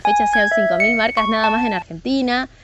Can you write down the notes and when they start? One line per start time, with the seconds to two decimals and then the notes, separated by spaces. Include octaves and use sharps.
0.05 G#5
0.33 G#6
0.51 E5
0.80 C#7
1.17 C#6
1.44 A5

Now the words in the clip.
fecha sean 5.000 marcas nada más en Argentina,